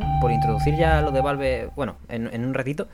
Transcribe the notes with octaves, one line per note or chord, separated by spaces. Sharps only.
C2 D3 G5